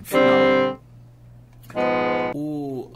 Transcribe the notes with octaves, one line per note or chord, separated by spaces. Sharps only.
D3 G3 C4
G#2 F3 G#3 B3